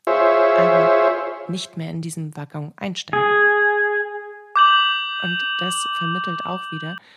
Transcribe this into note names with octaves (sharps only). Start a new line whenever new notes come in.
F4 G#4 C5 C#5 E5
G#4
D6 G6 F#7